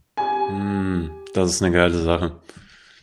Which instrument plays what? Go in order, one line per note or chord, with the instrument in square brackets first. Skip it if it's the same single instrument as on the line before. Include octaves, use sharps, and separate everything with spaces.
[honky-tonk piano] G4 G#5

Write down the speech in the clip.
Mm, das ist eine geile Sache.